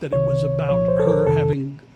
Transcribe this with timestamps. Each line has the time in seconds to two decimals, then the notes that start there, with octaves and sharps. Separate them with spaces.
0.12 C2 C3 D#3 C#5
0.69 C2 A#2 F3 C#5
0.88 C5
1.00 A4
1.07 A#4
1.26 F2 C3 D#3 A4